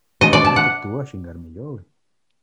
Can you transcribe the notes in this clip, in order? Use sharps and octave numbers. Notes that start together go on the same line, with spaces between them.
D#5
D5
A5
F#5